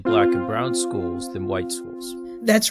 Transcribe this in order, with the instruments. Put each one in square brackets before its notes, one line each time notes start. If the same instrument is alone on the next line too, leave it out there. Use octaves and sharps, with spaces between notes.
[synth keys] C4 F4